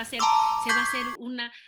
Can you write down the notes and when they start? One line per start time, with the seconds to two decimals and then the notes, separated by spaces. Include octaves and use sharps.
0.19 A5 A#5 C6 D6 E6
0.69 C#6 D6 G6 G#6 B6 C7